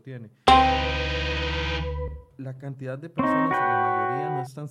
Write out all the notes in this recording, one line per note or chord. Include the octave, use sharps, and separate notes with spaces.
D2 E3 C4 D#4 B4
C4 D#4 C#5
F#4 B4 G5